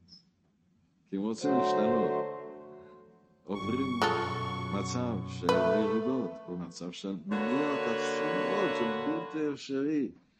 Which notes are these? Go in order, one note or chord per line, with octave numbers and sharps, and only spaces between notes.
D3 F#3 A3 F#4 C5
G1 G3 C#6
F#2 B2 G#3 F4 A4
A3 B4
D3 A#3 D4 F#4 B4 C#5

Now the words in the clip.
כי הם רוצים להשתנות, עוברים מצב של ירידות, במצב של מניות עצומות, שבלתי אפשרי.